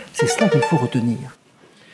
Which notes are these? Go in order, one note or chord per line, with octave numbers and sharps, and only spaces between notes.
A#4
F#5
D5
A#4
A5